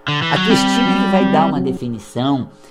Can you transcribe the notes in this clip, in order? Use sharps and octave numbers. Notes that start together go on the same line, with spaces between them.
D3
E3
F#3
G3 C4
F#3
C4
F#3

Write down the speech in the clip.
A tua estima é que vai dar uma definição